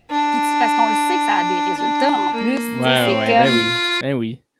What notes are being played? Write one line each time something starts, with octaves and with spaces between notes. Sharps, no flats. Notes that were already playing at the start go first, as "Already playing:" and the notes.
D4
D4
A#3
C4
F4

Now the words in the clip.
Puis parce qu'on le sait que ça a des résultats en plus. Ouais, ouais, comme... ben oui. Ben oui.